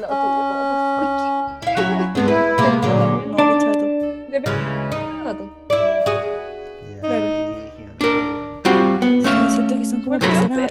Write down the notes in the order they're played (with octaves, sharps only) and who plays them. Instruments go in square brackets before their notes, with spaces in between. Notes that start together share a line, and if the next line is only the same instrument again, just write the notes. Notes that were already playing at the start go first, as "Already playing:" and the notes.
[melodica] C#4
[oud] E4 F5
F#3 C#4 E4
[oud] G2 G#3 C4 [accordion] B3
[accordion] E4 [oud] B4
[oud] C3 G#3 A#3
[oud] A#2 D3 G#3 [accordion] F#3
[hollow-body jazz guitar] D4
[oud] C#3 E3 G#3
D#4
E4 D5
F#4 G#4
[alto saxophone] D#4
[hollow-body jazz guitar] D4 A#4
G3 C4 F4 F#4
B3
A3 C#4 E5 F5
C2 G2 F#3 A4 A#5 B5